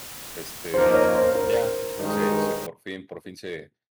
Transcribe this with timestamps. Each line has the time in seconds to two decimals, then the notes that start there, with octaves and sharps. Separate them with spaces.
0.74 F3 A#3 D#4 A#4 C5
0.94 C#5
1.15 C5
1.35 A#4
1.98 G2 D#3 G#3 D#4